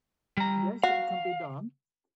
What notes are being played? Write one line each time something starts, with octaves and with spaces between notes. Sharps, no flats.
G3 A#5
F#4 F5